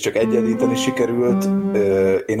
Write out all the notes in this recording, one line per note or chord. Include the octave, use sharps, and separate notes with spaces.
A3
C4
G3
G3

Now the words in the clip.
csak egyenlíteni sikerült. Én